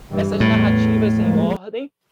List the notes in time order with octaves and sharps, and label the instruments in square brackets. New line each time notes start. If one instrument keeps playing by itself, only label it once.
[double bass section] G2 E3 G3
[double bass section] E2 [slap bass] A2
[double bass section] F3 G#3 A#3